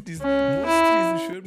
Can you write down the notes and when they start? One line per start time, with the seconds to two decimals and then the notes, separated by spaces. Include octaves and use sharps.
0.21 C#4
0.66 E4